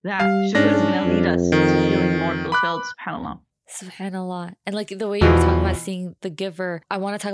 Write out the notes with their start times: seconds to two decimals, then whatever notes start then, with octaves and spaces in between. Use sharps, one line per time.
0.20 G3 F5
0.55 G#2 C#4 D4 A#6
1.05 F2
1.52 D#3
2.52 B5 D6 F#6
5.21 E2 B2 E3 F3